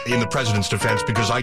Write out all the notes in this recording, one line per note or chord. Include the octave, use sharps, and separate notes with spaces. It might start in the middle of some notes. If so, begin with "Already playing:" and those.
Already playing: C#5
E3 B4
A#3
D3 A#4
B4
A#4
A#3 F#4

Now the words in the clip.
in the president's defense because I